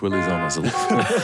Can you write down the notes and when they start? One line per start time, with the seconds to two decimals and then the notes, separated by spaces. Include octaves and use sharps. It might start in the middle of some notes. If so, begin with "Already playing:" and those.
0.11 G#3 F4
0.73 F#4 G5 C#6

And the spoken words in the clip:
wel eens aan mezelf.